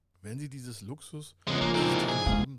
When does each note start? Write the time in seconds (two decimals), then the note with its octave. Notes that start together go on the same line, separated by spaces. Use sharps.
1.48 C#3 F3 G#3 B3 C#4
1.61 D#3 F3 A#3 D4
1.75 G#3 A#3 C4 D#4 A4
1.91 C3 E4
2.09 G#4
2.26 F3 G#3 F5